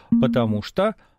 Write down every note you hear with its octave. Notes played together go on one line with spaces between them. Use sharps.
A#3